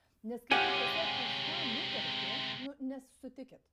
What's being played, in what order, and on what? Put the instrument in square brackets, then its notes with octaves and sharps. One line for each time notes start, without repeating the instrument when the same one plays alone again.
[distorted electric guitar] C3 G#3 [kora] G4 F5 F#5 [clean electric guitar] C#5 G#5